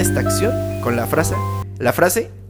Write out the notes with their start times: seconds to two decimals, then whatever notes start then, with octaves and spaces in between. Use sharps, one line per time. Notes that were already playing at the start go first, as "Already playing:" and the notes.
0.05 G6
0.26 E5
0.71 D#7
0.87 G4
1.15 G2
1.33 C5